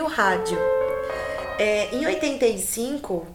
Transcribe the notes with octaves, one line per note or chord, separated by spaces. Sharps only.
A4
C5
C#5
D#5
D#5